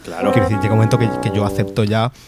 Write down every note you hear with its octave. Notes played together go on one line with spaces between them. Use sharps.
B3 C4
B1 C#4
G2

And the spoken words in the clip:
Claro. Quiero decir, llega un momento que, que yo acepto ya